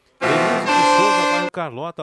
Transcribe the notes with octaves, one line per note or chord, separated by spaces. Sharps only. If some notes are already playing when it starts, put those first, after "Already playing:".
B2 E3 F3 A3 C4
D4 C5